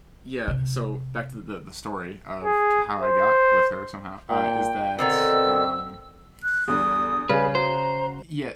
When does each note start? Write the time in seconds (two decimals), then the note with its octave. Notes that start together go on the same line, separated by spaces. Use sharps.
0.47 C3
2.44 G#4
3.02 C5
4.29 A#2 G5
4.99 B2 D3 D#3 C4 E6
6.43 F#6
6.68 E2 D3 G3 D#6
7.29 C#3 G3 G#4 B4
7.55 F#4 C5 A#5